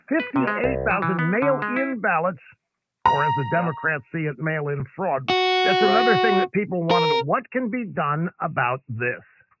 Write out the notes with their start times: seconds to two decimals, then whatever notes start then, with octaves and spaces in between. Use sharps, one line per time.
0.20 B4
0.36 C3
0.47 G#3
0.64 C2
0.91 F3
1.02 E3
1.19 B3
1.42 D3
1.62 G#3
1.76 E4
3.06 A#5
5.30 F#4
6.91 A#4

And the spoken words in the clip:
58,000 mail in ballots, or as the Democrats see it, mail in fraud. That's Right. another thing that people wanted. What can be done about this?